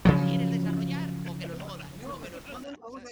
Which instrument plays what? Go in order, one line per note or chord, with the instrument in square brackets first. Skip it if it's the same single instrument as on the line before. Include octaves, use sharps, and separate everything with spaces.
[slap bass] C#3 F3 F#3